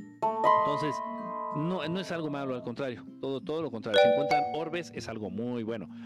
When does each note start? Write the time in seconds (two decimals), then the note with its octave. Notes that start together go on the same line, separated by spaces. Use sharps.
0.22 A3
0.44 D#5 B5 C6
3.94 B4 D5 G5
4.31 F#5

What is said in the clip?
Entonces, no, no es algo malo, al contrario, todo, todo lo contrario. Si encuentran orbes, es algo muy bueno.